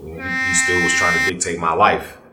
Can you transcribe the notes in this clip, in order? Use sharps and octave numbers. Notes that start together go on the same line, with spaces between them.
C4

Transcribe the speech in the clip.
You know, he, he still was trying to dictate my life.